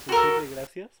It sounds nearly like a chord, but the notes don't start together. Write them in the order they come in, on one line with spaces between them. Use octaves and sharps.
F#4 A#4 A4